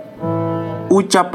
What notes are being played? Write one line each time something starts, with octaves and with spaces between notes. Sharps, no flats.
A2 E3